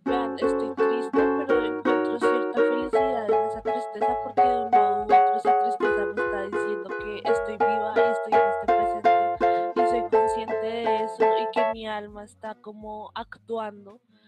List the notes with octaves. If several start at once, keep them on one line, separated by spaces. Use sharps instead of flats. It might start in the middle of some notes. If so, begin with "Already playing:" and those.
C#4 F#4 A4 C5
C#4 F#4 A4 C5
C#4 F#4 A4 C5
C#4 F#4 A4 C5
D#4 F#4 A#4 C#5
D#4 F#4 A#4 C#5
D#4 F#4 A#4 C#5
D#4 F#4 A#4 C#5
A4 C#5 E5 G#5
A4 C#5 E5 G#5
A4 C#5 E5 G#5
A4 C#5 E5 G#5
G#4 C#5 F#5
G#4 C#5 F#5
G#4 C#5 F#5
G#4 C#5 F#5
F4 G#4 B4
F4 G#4 B4
F4 G#4 B4
F4 G#4 B4
A#4 C#5 E5 G#5
A#4 C#5 E5 G#5
A#4 C#5 E5 G#5
A#4 C#5 E5 G#5
F4 A4 C5 F5
F4 A4 C5 F5
F4 A4 C5 F5
F4 A4 C5 F5
A4 C5 E5 A5
A4 C5 E5 A5
A4 C5 E5 A5
A4 C5 E5 A5
C#5 E5 A5